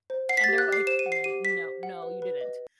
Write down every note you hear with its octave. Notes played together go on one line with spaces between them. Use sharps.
C5
F#5 C7
B6
G4 A6
F#6
G4 C7
C5 E7
D#7
F#5
C7
G4 D#7
G4 B6
C5
F#5
B4
B4
D#5